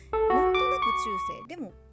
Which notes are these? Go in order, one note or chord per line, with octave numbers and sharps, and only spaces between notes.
A4
F#4
D6
C#6